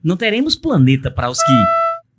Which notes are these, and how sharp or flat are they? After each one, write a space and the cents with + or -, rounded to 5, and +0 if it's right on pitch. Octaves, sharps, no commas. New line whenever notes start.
E5 +15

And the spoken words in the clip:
Não teremos planeta para os que,